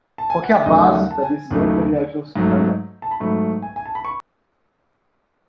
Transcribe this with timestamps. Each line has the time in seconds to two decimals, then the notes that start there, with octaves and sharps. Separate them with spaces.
0.18 A5
0.30 G#5
0.42 F#5
0.54 E5
0.66 D#2 C#3 F#3 A3 D#4 D#5
0.84 E5
0.94 F#5
1.11 A5
1.23 G#5
1.51 D#2 C#3 F#3 A3 D#4
2.36 G#2 F#3 A3
3.02 A5
3.11 B5
3.20 G#2 F#3 A3 C#6
3.62 G#5
3.76 G#5
3.86 A5
3.95 B5
4.05 C#6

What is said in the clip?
Qual é a base da decisão de Daniel de não se contaminar?